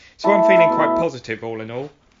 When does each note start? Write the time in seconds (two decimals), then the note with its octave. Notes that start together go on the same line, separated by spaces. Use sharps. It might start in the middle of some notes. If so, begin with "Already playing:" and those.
0.24 A3 E4 A4
0.46 A3
0.58 E4
0.69 B2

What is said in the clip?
So I'm feeling quite positive all in all.